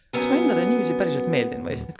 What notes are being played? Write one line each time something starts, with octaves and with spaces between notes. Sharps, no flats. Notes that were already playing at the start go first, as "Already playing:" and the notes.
F#2 B3 G#5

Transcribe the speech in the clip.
Kas ma endale niiviisi päriselt meeldin või hmm., et